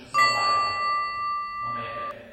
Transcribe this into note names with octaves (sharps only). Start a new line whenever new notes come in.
D6 B6